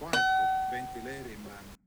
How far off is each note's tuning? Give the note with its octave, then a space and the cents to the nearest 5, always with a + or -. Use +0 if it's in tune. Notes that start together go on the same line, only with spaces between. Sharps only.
F#5 +40